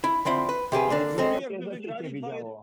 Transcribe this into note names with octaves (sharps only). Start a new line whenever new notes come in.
E4 B5
D3 F3 C4 E4
B4
C3 G4 G#4 B4
D3 A#3 D4
G#3 C4 A4